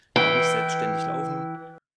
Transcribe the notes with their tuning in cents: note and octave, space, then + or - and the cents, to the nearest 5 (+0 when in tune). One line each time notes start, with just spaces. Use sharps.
E3 -5 G5 -15